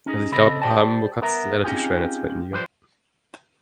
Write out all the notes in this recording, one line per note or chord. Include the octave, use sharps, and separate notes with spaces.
C#4 D#4 G#4
C#3 C4 A4 D#5 B5
G4 C5 D5 G5 A5
B3 A#4 E5 A#5
C4 C#4 D#4 F4 G4 G#4
F3 G3 B4 C5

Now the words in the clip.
Also ich glaube, Hamburg hat es relativ schwer in der zweiten Liga.